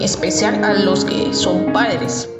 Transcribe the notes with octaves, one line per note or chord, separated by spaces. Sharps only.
D#4
G#3
C#3
C#3
C#3
D#4
C#4
B2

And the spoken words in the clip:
especial a los que son padres